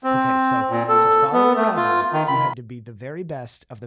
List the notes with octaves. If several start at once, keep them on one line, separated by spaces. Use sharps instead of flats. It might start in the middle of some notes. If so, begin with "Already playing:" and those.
C4
A#2
A4
B3
A3
F4
D#3
B5